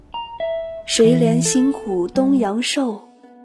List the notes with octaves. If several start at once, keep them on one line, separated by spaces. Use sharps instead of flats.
A#5
E5
E3
A4
G3